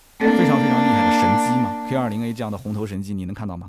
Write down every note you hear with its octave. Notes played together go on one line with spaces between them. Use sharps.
A3 A#3 C4 D4 A4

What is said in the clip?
非常非常厉害的神机嘛，K 二零 A 这样的红头神机，你能看到吗？